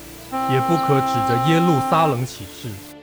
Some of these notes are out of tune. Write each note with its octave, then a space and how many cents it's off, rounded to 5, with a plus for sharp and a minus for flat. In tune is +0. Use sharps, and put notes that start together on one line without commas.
C4 +15